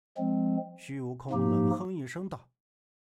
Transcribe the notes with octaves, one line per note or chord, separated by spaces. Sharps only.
F3 G#3 C4
G#2 F3 A#3 D#4 G4